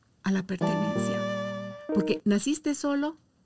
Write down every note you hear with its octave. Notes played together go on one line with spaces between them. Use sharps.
E3 G3 D5 A5
A#2 G3
D#4 A#4